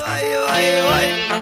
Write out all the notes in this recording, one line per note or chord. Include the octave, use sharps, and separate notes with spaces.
A4
F3 A3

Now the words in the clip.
Vay vay vay.